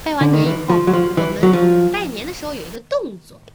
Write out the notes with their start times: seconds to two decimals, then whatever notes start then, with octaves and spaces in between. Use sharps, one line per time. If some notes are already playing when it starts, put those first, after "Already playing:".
0.21 D3
0.33 D#3
0.46 E3
0.70 F3
0.87 F#3
0.93 F3
1.17 E3
1.43 F#3
1.53 F3